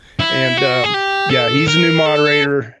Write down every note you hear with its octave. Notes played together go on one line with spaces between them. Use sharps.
E4
F#4
G#4
G4
A4
A#4
A4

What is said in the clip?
And um, yeah, he's a new moderator,